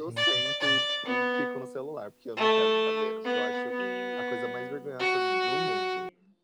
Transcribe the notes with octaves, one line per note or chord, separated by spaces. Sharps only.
D5
D5
B3
A3
B3
B3
F#4